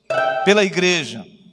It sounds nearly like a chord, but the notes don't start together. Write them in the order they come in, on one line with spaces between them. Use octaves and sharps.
E5 F#5 G5